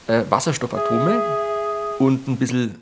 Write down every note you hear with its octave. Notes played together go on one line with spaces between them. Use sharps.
G#4 E5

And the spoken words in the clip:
äh, Wasserstoffatome und ein bisschen